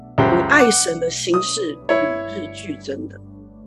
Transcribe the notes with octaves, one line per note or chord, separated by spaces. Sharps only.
C#2 F#2 G4 C5 E5
F#5 D6
D#6
E4 C#5